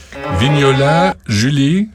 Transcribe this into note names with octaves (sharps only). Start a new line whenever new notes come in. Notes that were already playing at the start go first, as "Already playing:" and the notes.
C#3
D3
E3
F#3
G#3
A3
C#4
C#4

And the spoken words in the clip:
Vignola, Julie.